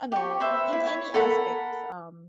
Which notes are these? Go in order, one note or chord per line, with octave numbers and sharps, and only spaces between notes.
G4 C#6
B4 C5 E5
E4
C#5
A4 A#4 F#5 B5